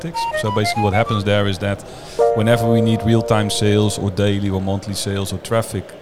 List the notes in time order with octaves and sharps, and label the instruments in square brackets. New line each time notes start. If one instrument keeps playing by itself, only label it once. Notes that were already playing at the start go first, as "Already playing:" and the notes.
[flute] A#5
D#5
B5
F5
G#5
F#5
D6
[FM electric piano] A#4 D5 F5 A#5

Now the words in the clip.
Analytics. So basically, what happens there is that whenever we need real-time sales or daily or monthly sales or traffic,